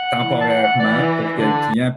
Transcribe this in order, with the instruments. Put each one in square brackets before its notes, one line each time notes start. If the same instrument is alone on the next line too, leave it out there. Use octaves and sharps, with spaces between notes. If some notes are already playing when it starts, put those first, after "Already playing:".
Already playing: [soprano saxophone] F#5
[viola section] E3
[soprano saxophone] A5
F#5
F#5
[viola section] E3 [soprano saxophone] D5
[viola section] D3 [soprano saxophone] D4